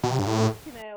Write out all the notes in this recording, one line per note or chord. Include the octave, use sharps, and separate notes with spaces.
B2
C3
G2
A2